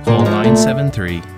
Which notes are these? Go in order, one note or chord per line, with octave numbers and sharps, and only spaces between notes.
A#2 A#3
G#3
F3
G#3
A#2 A3